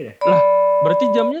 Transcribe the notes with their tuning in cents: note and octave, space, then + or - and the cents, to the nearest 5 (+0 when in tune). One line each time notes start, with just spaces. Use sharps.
D5 -10 B5 +0